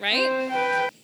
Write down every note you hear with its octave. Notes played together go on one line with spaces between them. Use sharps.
C4 C5
B4 G5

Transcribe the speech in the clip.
right?